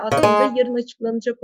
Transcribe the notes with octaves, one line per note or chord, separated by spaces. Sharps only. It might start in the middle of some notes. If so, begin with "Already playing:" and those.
C#3
D#4
G#3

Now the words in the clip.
aslında yarın açıklanacak